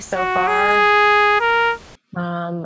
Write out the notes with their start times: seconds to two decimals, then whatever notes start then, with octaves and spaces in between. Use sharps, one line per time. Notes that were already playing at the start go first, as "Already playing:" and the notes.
0.16 F#4
0.47 G#4
1.41 A#4